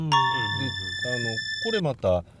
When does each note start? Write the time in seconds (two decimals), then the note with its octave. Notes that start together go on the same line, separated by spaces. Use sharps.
0.12 A#5 C#6 A6